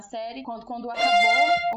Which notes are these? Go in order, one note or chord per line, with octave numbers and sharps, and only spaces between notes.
F5